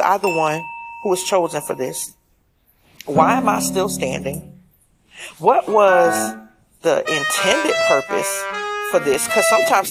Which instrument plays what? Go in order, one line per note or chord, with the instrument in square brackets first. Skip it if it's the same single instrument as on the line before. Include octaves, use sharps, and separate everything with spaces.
[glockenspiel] A#5 E7
[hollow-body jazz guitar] D2 F#3 C4 C5 D5
[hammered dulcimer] C#5
F#4
A2
[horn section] D#5
G3
E5
G3
G#4
A#3
E5